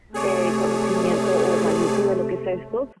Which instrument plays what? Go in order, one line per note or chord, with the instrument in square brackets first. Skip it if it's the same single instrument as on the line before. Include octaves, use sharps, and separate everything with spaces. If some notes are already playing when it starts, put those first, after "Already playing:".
[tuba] C3 [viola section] A3 [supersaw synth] G#4 C#5 D5